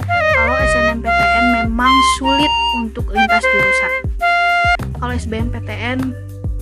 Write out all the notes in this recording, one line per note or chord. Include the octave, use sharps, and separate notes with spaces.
F5
D#5
C5
D#5
F5
C6
A#5
G5
F5
C5
F5